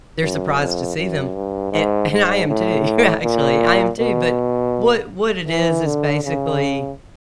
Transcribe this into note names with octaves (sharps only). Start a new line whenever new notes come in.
F#2
F2
F#2
G2
G#2
G#2
A2
A#2
B2
E3
D3
C#3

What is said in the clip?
They're surprised to see them, and, and I am too. Actually, I am too. But what what it is is basically